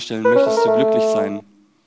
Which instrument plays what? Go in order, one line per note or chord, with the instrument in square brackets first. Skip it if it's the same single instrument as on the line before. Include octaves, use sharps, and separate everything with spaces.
[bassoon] B4
C#4
A3
A#4
A3